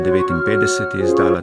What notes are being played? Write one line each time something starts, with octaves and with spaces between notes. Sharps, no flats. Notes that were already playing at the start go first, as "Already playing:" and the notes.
Already playing: F#4 C#5
C6
C#6
F6
F#4 C#5
C#4 F4 G#4 C5
C#6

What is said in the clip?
1959 je izdala,